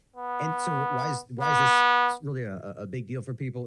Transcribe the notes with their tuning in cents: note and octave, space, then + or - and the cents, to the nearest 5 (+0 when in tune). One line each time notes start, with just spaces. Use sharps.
B3 -15
B3 -25